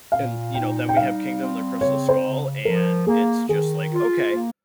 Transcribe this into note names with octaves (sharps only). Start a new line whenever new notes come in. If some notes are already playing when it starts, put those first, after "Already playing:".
A#2 F5
D#4 G5
G5
G3 F5
C4
C#3 C#5
C5
C#3
F3 A#4
A#3 G#4
D#3 G#4
F4
A#3